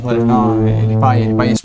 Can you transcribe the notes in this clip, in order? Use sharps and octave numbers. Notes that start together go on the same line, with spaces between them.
A#2
A2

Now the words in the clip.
dólares, ¿no? El SPY, el SPY es